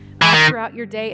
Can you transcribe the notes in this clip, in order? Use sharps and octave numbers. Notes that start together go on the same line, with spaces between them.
E3
D#3